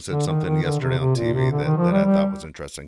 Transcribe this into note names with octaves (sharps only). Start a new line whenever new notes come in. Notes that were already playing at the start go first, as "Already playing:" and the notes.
D3
D#3
D#3
D3
C3
C3
A#2
C3
D3
D#3
F3
G3
G3